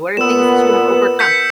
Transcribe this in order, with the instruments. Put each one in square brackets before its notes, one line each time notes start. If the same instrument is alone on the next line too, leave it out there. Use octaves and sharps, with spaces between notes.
[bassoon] A#2 [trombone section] B3 [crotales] E6 E7
[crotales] G6 B6 C#7